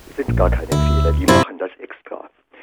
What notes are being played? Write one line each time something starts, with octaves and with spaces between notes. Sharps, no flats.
A#1
D2 E4
F#2 C3 F3 E4